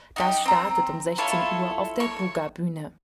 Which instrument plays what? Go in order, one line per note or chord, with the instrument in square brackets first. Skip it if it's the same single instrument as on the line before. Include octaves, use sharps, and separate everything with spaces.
[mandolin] D#4 F4 G4
C4 A#5
E4 F4 A4 C#5
C#5 C#6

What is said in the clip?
Das startet um 16 Uhr auf der Buga-Bühne.